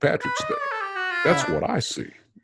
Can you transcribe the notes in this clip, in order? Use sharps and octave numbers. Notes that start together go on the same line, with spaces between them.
B4
D#5
D5
C#5
A4
G4
F#4
F4
E4
D4